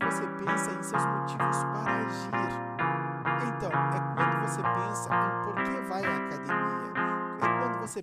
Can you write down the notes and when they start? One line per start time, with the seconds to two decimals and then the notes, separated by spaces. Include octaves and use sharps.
0.01 E3 G3 C#4
0.47 E3 G3 C#4
0.94 C#3 F3 A#3
1.40 C#3 F3 A#3
1.86 A#2 G3 C4 F4
2.33 A#2 G3 C4 F4
2.79 C#3 E3 A#3 F4
3.25 C#3 E3 A#3 F4
3.71 C#3 E3 A#3 F4
4.17 C#3 E3 A#3 F4
4.64 A#2 F3 A#3
5.10 A#2 F3 A#3
5.57 G3 C4 E4
6.03 G3 C4 E4
6.49 F3 G#3 C4
6.95 F3 G#3 C4
7.42 A#2 F3 A#3 E4